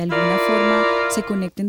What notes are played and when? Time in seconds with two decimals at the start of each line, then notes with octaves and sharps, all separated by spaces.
0.11 E4 F4 A#4 D5